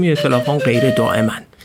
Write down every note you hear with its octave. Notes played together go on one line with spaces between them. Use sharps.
D5
D#5
D5
C5
D#5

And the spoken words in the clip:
این اعتلاف ها غیر دائمن.